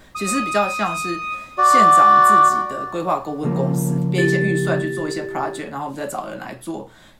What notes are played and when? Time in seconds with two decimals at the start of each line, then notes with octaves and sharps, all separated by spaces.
0.15 D#6
1.58 F#4 D5
3.43 C#3 F3 A#3
4.17 E4 G4 A6